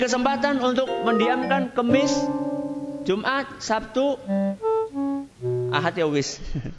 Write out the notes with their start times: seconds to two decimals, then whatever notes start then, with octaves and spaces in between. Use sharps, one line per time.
0.10 A#3
0.86 F4 G4 A#4 F5 A#5
1.07 A#4 D#6
1.21 E4 G#5 B5
1.42 F#3 D5
1.89 C#4 D4 C5 D5
4.25 G3
4.62 A4
4.90 C#4
5.40 B2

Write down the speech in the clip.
kesempatan untuk mendiamkan kemis, Jumat, Sabtu, Ahad ya wis.